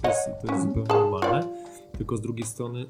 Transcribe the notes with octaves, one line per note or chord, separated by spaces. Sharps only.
C#5 D#5 F#5
C#4
G#4 A5
F4 D5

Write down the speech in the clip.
to jest, to jest Mhm. zupełnie normalne. Tylko z drugiej strony,